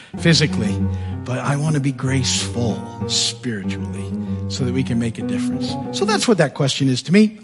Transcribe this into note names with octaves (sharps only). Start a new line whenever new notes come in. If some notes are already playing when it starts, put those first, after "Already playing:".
F#3
F2 F3
F#2 F#3
G2 G3
F#2 F#3
C3
B2
B2
C3
F#2 F#3
G2 G3
G2 G3
A#2 A#3
A#2 A#3
G2 G3
F#2 F#3
G2 G3
G#2 G#3
G2 G3
F#2 F#3
F2 F3
B2 B3
C3 C4
C4
C#3 C#4
B2 B3
G#3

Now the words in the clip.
physically, but I want to be graceful spiritually so that we can make a difference. So that's what that question is to me.